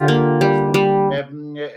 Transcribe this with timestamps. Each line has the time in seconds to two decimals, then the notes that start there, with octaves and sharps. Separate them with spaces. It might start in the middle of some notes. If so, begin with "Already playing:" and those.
Already playing: D3 F4 G4
0.08 A#3
0.41 G3
0.74 G3